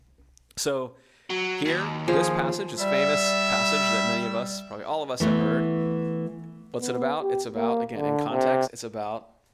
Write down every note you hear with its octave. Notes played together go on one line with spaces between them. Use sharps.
F#3
D#2
F3 G#4
G3 E5
E3 A3 B3
B3
G4
A#3
D3
C3